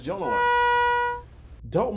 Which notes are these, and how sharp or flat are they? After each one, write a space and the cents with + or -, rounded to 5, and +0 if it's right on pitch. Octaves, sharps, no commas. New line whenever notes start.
B4 -35